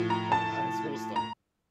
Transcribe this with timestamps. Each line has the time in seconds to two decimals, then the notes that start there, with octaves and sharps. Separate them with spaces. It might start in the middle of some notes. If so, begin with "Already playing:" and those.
Already playing: A2 F3
0.10 A#5
0.32 A5
1.16 A#5